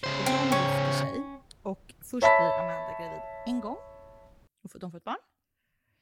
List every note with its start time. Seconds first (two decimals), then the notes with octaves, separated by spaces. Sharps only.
0.04 C#3 C5
0.26 C4
0.52 C#4
2.22 C#5 E5 A5 B5 B6